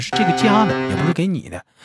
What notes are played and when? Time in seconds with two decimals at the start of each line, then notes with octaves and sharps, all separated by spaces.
0.13 C3 F#5
0.41 C3
0.69 C3
0.97 F#3